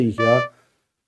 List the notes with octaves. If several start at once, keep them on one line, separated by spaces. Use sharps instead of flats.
D5